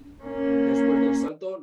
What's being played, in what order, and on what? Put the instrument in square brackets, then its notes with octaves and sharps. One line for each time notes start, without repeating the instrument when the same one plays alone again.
[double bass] A#3 C#4